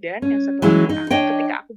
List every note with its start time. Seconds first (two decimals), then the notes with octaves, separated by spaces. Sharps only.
0.22 C#4
0.62 E3 F#3 G#3 C#4 E4
0.89 D#4
1.11 D4 C#5 D#5 G5